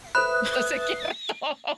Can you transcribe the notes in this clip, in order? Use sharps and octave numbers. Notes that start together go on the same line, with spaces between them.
A4 B4 C5 E5 B5 D#6 F#6